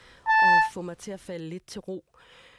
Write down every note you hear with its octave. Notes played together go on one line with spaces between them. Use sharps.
A5